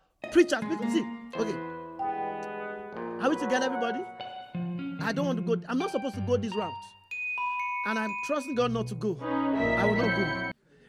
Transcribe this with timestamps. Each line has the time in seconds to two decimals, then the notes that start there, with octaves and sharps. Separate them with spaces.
0.24 D#5
0.62 G#3
0.82 A#3
1.33 E2 B4 C5
1.99 G2 G#3 B3 G5
2.93 A#1 A#2
3.28 F#3 B4
3.67 F#5
4.21 F#5
4.55 F3
4.79 C#4
4.99 D#3
5.18 F3
5.80 G5
6.14 G2
6.52 A#5
7.11 D#7
7.38 B5
7.60 C#7
8.09 D#7
8.55 B1
9.21 C#4 D#4 B4
9.56 A#1 A#2 A#4 D#5 E5 B6
9.97 F#3 C4 E4 G6 C#7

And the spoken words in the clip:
preachers, because see, okay. Are we together, everybody? I don't want to go. I'm not supposed to go this route. And I'm trusting God not to go. I will not go.